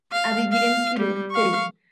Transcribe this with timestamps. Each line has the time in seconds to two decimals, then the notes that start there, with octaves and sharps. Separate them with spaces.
0.12 F5
0.53 F5
0.99 G3
1.31 F5 C#6